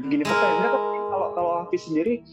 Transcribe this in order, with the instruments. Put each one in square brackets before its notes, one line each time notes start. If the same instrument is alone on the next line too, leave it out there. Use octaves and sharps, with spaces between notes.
[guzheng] G#3 E4 A#4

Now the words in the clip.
begini Hmm. faktanya. Enggak tahu kalau kalau Hafiz sendiri,